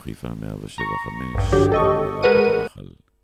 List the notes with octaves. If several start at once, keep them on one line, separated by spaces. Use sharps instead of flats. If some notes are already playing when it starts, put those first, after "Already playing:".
A#5 C#6
A1 G2
D3 F#3 G4
A4 D#5 C#6
G#3 A#4 B4 F#5 D#7